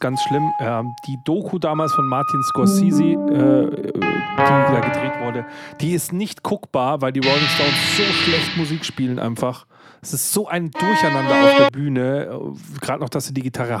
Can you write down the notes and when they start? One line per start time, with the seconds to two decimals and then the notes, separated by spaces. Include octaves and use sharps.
0.13 G#5
1.74 D#6
2.62 G3
2.92 D4
4.02 G#4
4.38 C#3 C#4
4.83 D4
7.23 D3 E3
10.75 D#4
11.26 C#4